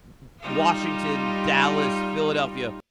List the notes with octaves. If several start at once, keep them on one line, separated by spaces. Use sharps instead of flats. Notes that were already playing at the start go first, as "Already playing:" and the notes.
G3 D#4 F4